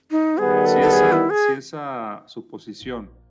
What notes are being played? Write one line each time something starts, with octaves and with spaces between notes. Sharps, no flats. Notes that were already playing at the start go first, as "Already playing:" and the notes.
D#4
D#3 G3 B3 G#4
A4
A4
G#4
E4
G#4